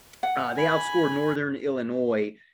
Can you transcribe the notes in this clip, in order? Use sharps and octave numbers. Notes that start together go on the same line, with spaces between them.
F#5
G#5 B5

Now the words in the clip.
uh, they outscored Northern Illinois.